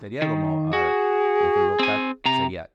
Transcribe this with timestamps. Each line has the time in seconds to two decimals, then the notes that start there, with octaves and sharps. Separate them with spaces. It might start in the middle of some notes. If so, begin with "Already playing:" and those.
0.22 D#3
0.73 F#4 G#4
1.79 C4 G#5
2.25 C3 A#5